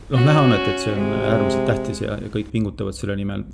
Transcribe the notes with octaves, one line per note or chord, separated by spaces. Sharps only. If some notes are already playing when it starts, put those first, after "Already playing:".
C#4 F#4
C3 G#3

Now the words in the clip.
noh, näha on, et, et see on äärmiselt tähtis ja, ja kõik pingutavad selle nimel,